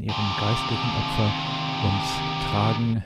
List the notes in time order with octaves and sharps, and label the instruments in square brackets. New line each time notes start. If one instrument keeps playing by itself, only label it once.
[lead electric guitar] D#2 C3